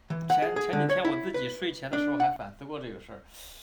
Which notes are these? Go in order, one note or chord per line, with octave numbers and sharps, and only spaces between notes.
E3
F#5
G#4
G#4
D3
C#5
E4
B4
D4
F#5